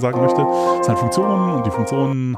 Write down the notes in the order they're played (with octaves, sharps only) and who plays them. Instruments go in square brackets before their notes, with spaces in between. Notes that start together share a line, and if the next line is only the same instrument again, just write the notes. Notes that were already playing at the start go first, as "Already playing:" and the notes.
Already playing: [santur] A#3 D#5 F5
F3 C4 D#4
C5
A#3 D#4
A#4